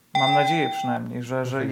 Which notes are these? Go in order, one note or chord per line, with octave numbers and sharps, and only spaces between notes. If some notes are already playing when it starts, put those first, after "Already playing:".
G5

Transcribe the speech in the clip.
Mam nadzieję przynajmniej, że, że Mhm.